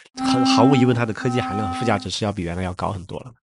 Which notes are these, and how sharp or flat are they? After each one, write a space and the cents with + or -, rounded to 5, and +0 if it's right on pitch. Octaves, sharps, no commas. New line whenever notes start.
C4 +15
C4 -30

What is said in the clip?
毫毫无疑问，它的科技含量和附加值是要比原来要高很多了。